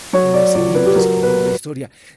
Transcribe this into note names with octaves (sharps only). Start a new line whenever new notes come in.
F#3 C#5
D5
C#2 D5
B4
G4
F#3 A#4
B4